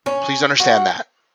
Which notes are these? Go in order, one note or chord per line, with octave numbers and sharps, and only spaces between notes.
C#4
F#4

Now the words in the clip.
Please understand that.